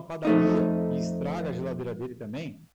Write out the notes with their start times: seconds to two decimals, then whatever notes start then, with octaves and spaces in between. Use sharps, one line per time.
0.25 F2 A3 D#4